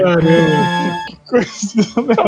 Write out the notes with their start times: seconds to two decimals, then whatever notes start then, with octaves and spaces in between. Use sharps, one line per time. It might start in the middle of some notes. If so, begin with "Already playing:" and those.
0.22 F3 A5 G#6